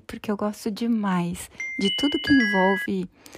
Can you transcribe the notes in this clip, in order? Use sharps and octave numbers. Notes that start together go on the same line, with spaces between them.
C7
F#7
G#6
B6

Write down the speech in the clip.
Porque eu gosto demais de tudo que envolve